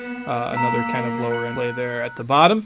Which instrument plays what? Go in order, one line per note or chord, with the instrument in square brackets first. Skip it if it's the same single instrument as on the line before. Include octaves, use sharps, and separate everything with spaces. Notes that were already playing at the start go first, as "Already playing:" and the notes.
Already playing: [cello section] B3 [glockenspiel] F#6 C#7 E7
[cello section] A#3 [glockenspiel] A#5 E6 B6
[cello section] A#3
[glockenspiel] F#6 C#7 F#7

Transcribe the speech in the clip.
uh, another kind of lower end play there at the bottom.